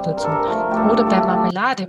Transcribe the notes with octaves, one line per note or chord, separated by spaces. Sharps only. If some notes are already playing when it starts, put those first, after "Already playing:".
Already playing: C3 G3 C5
G2 A#4
A4
A#4
F3 A3
G4
G2 A4
A4
F3 A3
G4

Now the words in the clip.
dazu. Oder bei Marmelade.